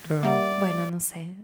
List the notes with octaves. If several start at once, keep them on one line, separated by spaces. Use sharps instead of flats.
G3 A#3 D5 E5 F#5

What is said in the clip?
Bueno, no sé?